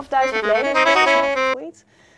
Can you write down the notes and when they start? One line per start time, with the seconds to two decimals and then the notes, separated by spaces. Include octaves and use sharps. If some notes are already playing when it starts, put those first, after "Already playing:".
0.21 C4
0.32 A3
0.42 G#3
0.54 A3
0.63 C#4
0.74 C4 D#4
0.85 C#4 E4
0.95 D#4 F#4
1.06 C#4 E4
1.21 C#4
1.36 C4